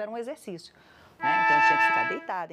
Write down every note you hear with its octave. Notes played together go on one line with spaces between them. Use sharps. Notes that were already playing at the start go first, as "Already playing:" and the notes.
E4 A5